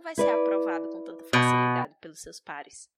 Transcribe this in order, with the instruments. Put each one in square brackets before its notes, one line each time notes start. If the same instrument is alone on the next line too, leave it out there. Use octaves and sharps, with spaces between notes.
[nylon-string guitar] E4 B4 D5
[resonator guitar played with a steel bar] B2